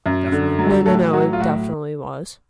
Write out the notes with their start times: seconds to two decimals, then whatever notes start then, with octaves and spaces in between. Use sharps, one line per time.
0.06 F#2
0.32 D3
0.59 F#3
0.86 A2 A4
1.13 F#3 F#4
1.33 F4
1.39 A2 F#4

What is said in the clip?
Definitely No, wasn't. no, no. It definitely was.